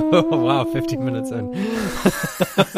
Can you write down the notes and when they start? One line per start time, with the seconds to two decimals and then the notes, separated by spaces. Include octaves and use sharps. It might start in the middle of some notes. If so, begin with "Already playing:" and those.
Already playing: D#4
0.25 E4
0.60 E4
0.96 C4
1.30 B3